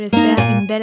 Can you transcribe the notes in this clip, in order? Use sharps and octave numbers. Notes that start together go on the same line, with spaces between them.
A#3 D#4
A#2 G#5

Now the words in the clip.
l'espère, une belle